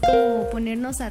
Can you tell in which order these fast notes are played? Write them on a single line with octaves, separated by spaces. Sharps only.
F5 C5 A#4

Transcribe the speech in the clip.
como ponernos a